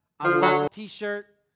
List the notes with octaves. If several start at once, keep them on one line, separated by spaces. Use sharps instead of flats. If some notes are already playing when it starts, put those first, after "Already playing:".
D3 F3
F#3